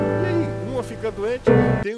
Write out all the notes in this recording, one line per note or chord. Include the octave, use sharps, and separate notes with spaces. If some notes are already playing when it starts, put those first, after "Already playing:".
Already playing: A2 E3 G3 D4 A4
C2 B2 A3